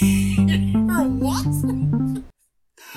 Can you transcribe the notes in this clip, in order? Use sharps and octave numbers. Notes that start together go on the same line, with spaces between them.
G1 G3
G2 G3
G1 A3
C4
G1
C4
D3 D4
C4
D3
A#3
C4